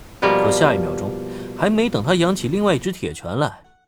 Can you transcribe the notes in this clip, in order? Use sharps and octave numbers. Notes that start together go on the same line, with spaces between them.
B2 F3 G3 A#3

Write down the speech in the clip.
可下一秒钟，还没等他扬起另外一只铁拳来，